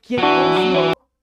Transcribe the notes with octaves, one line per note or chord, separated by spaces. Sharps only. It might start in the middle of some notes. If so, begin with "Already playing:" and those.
F#3
E3 D4 F#4
F#3
E3